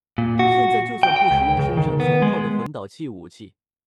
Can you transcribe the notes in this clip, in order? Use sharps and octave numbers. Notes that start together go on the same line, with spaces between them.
A#2
F#4
G5
G5
C#2
C#3
D#3
B3
G#3